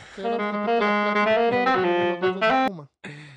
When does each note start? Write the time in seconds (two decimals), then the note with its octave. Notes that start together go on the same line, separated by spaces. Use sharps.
0.24 A#3
0.38 G#3
0.53 G#3
0.67 A#3
0.81 G#3
1.15 G#3
1.26 A3
1.37 A#3
1.52 B3
1.66 C4
1.75 F#3
1.84 F3
2.22 F#3
2.41 A3
2.51 C4